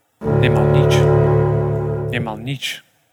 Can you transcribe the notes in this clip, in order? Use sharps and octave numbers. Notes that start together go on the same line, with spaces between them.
D2 A2